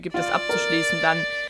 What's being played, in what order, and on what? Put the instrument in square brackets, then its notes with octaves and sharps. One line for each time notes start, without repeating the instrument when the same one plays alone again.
[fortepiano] F4 [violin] D5
[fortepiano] A#4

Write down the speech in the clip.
gibt, das abzuschließen, dann